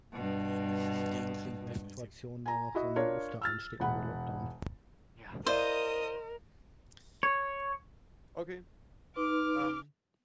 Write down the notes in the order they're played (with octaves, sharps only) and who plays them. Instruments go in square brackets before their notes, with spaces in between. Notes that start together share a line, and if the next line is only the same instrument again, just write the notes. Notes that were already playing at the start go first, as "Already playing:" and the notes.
[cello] G2 B2
[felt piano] G#5 A#5
E4 F#4 D#5
D4 F4 A#4 C#5
E6 F6 A6
E1 F#5 B5
[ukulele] E4 D5 F5 [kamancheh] A#4 [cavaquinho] C5 [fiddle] D#5 D#6
[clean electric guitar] C#5
[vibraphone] D#4 B4 C6 [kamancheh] D6 F6